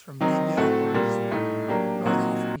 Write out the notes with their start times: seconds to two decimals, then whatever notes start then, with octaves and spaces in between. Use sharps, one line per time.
0.21 D#3 F#3 C4 D#4
0.57 A2 A3 C4 F#4 A4
0.94 A#2 G3 A#3
1.31 A2 A3 D#4
1.68 F#3 A#3 D4 G4
2.05 A#2 F#3 C4 D#4 F#4